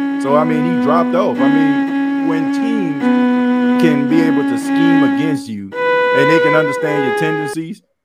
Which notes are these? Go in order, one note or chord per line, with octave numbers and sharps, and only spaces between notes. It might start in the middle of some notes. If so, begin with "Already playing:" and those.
Already playing: C#4
B3
C#4
C#4
B3
C#4
C#4
B4
G#4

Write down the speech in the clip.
So I mean, he dropped off. I mean, when teams can be able to scheme against you and they can understand your tendencies,